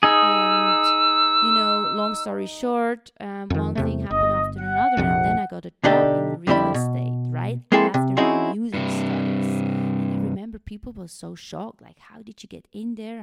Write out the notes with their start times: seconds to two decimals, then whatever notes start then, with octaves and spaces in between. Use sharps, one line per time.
0.03 D#4 G#4 E6
3.50 F2 D#3
3.75 E2 C3 A3
4.11 G1 D#5
4.58 F#5
4.97 A#1 F2 C3
5.84 B2 D3 D4 D#4 G4 A4
6.47 F2 D3 G3 E4 G4 B5
6.74 B2
7.72 G#3 A#3 C4 E4 G#4 A4
7.94 C3
8.17 C4 C#4 D#4 E4 F#4 G#4
8.74 G2 C3